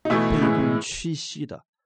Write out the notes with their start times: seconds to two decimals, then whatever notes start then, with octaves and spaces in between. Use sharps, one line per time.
0.05 D#4
0.10 B2 E3 A3 E4
0.42 A2 E3 G#3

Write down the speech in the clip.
卑躬屈膝的